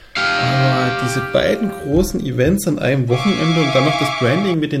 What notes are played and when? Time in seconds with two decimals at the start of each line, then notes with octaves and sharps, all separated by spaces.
0.17 G4 F5
3.11 E5 F5 G#5 C#6 D6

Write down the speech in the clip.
Aber diese beiden großen Events an einem Wochenende und dann noch das Branding mit den